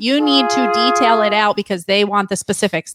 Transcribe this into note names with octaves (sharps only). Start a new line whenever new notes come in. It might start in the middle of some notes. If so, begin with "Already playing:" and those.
F4 G#4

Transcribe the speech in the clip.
You need to detail it out because they want the specifics.